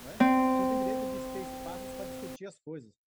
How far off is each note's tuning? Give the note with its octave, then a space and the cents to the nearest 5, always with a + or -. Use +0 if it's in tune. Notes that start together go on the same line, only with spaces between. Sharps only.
C4 -15